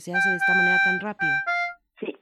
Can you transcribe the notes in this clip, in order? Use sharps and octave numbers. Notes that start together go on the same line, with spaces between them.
G5
G5
G5
F5